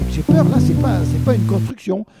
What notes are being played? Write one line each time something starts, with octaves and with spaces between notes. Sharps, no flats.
B1
A#2 D3 F3 D4
F1 F#2 D3 B3
E2 B2 E3 D4
A2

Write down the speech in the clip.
et que j'ai peur, là c'est pas c'est pas une construction.